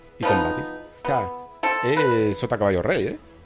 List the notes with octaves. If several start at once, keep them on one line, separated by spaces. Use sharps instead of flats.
F3 B3 D#4
B3
C4 A4
B4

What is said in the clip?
y combatir. O sea, es sota caballo rey, ¿eh?